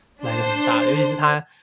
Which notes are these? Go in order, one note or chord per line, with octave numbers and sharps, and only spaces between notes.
D4 C5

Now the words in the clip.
来的很大的，尤其是他